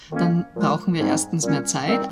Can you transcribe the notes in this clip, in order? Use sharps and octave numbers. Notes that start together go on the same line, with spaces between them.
F2 D#3 A#3 C#4
A#2 F3 G#3
G#2 G3 C4 D#4
A#2 G3 C#4
D#3 G3 C4